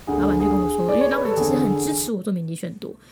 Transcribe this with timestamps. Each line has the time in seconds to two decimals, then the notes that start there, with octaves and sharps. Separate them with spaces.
0.07 D2 D3 G#4
0.40 G#4
0.89 D5
1.01 C#5
1.12 B4
1.25 A4
1.37 E2 D3 G#4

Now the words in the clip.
老板就跟我说，因为老板其实很支持我做敏迪选读，